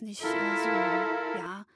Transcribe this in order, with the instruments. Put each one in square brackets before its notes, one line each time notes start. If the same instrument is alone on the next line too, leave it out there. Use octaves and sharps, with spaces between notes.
[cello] E4 [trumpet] F4 [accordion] A4 A#4